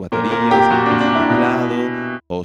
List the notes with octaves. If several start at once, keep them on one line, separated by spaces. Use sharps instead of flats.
A#2 A#4
A#2 A#4
A#2 G4
A#2 F#4
A#2 D4
D4
A#2 E4
B2